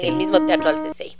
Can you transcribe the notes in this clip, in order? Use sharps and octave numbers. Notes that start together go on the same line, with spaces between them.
D#4
D#4
D#4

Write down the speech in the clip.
En el mismo teatro del CCI.